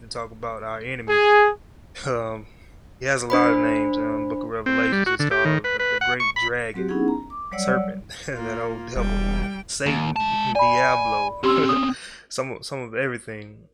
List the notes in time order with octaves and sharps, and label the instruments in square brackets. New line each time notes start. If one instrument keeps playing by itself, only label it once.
[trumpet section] G#4
[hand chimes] D4 C5 B5
[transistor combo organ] C4
G3
F#4
D3
G4
D#3
B4
B4
F#5
C#6
B5
[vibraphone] F#3 C4 F#4 G4
B3 C#4 D#4 E4 G#4 F#5
A#5
D6
F#3 G3 C#5 D5 F#5 E6
[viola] A#3 F4
[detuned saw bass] E1 [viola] G3 G5
[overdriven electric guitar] D#2
G#3 A5
[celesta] D5 B5 [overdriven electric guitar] G#5
[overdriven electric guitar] C4 C#4 [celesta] G4 C6 E6
[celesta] D#6